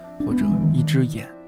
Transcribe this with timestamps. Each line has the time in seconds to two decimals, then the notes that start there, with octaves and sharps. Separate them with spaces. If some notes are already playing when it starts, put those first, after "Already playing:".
0.20 D4
0.30 B3
0.41 G#3
0.51 E3
0.62 D#3